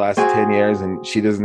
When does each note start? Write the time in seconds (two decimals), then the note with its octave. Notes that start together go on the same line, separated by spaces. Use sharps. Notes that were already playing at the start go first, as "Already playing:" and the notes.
0.17 C4 F#4 G#4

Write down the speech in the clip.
last 10 years and she doesn't